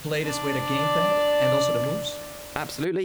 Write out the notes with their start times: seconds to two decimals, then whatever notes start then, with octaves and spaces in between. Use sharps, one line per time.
0.23 D4 D5